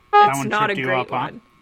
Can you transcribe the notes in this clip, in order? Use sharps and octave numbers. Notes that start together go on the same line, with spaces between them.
G#4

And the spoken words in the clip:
that It's one not a great up, huh?